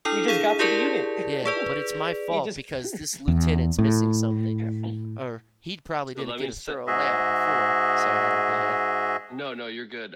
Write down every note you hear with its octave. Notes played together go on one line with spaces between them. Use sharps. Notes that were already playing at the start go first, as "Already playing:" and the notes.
D4 E4 A4 D#6
G#4 F5 D#7
E4 G4 G#4 A#4 D5 A5
G#4 B4 D5
E2
A2
G#2 F#4 G#4 D#5 E5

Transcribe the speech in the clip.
You just got to the unit. Yeah, but it's my fault just- because this lieutenant's missing something, or he probably So didn't get a say- thorough layout before. Sorry, Hunter, go ahead. No, no, you're good.